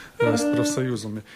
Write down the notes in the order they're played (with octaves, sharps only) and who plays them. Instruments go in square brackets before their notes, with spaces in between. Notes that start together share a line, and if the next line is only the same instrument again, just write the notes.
[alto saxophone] A#4
D4
A#3
D4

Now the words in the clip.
с профсоюзами.